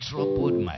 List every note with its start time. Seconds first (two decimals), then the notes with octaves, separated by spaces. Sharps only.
0.17 G2
0.39 F2